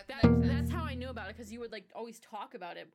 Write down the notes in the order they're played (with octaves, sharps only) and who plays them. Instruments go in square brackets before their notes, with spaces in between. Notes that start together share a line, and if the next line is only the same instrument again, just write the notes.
[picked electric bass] E2 B2 A#3